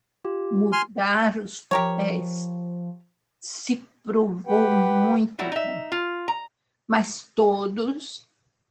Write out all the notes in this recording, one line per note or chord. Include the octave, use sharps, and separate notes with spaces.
F4 G4
G#5 C6 F6
F3 G4 A#4 C#5
G4 B4 F#5 G5
F#3 G3 E4 F#4
D#4 E5
F4
A#5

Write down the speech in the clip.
Mudar os papéis se provou muito bom. Mas todos